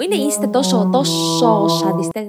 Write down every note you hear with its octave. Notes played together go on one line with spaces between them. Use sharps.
G#3
G3
F#3
E3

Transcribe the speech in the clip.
Είναι, είστε τόσο, τόσο σαντιστές,